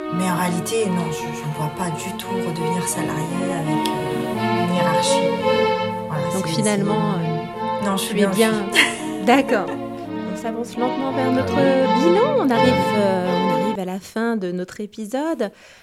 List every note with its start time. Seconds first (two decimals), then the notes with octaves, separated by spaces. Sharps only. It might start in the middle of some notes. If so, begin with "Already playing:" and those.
Already playing: D#4 F#4
0.08 A#2 A3
0.44 A2 A3
0.79 A2 A3 F#4 A#4
1.15 A#2 F3 A#3
1.51 A2 F3 A#3 F4 A4
1.86 A2 F#3 A#3
2.21 A#2 F#3 A#3 F#4 A#4
2.57 A#2 F#3 A3 F#4 A#4
2.93 C3 F#3 A3 D#4 F#4
3.29 C#3 F3 A#3 C#4 F4
3.64 A#2 F3 A3 D#4 F#4
4.00 C3 F#3 A#3
4.35 A#2 A3 F4 A4
4.71 C#3 F#3 A3 A4 C5
5.06 C#3 A3 A#4 C#5
5.42 A2 F#3 A#3 A4 C5
5.78 A2 A3
6.13 A2 F3 A3 A4 C5
6.48 C#3 A3
6.84 A#2 F#3 A3 A4 C5
7.20 A#2 A3 F4 A4
7.55 A#2 F3 A3 A4 C5
7.91 A#2 A3 F#4 A#4
8.26 A#2 F3 A3 F4 A4
8.62 A#2 F3 A#3
8.98 C#3 F3 A3 D#4 F#4
9.33 C#3 F3 A3 C#4 F4
9.69 A#2 F3 A#3
10.04 A2 F#3 A3 D#4
10.40 A2 F#3 A3
10.76 C#3 F3 A3 D#4 F#4
11.11 A#2 A3 F4 A4
11.47 C#3 F#3 A#3 F#4 A#4
11.82 A2 F#3 A#3 A4 C5
12.18 C#3 F3 A3
12.53 C#3 F#3 A#3 A4 C5
12.89 A#2 A3
13.25 C#3 F3 A#3 A4 C5